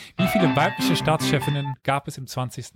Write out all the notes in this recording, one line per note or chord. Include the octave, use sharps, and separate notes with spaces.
B2 E5
F#5
E5
G3 C4 G5
A5
B2 A5
C4
G3
C2
C3 G3
C2 A5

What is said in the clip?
wie viele weibliche Staatschefinnen gab es im 20.